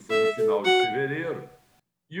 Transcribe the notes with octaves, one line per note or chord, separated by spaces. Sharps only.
A4 E5
A4
F#4 F#5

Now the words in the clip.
foi no final de fevereiro, e